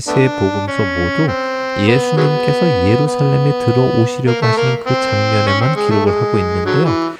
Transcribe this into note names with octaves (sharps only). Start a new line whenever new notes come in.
A3 B3 D4
C#4
C4
B3
F#3 G#3 B3
B3
A#3
A3
A#3
C4
C#4
C4
G#3
A3
G#3
D3 F#3
E3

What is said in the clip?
세 복음서 모두 예수님께서 예루살렘에 들어오시려고 하시는 그 장면에만 기록을 하고 있는데요.